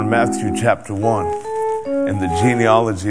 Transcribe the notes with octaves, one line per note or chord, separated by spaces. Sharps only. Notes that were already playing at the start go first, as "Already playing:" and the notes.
Already playing: G#3 C4 E4 F#4 F#5
G#4 G#5
A4 A5
C#4 C#5
G#5
F#5
G#4 G#5
F#4 F#5
F#4